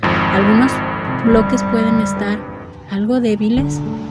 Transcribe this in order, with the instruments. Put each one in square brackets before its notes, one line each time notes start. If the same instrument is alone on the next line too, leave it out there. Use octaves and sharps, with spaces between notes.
[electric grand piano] G#1 F2
[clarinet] G3